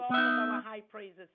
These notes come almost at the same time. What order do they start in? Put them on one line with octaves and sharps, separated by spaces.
B3 E5 D#4